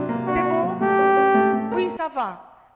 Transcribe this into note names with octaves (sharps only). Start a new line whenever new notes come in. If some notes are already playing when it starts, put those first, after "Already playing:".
Already playing: C3 F#3 D4
A#3
D4 F#4
D4
F#3
A3 G4
C#4
C#4
A3
A3
A#4